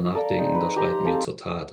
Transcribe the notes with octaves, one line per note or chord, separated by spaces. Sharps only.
A4 A#4 D5 F5
C4 D#4 G#4
B4
G4 C5 A#5 C6
C4 G#4 A4 F5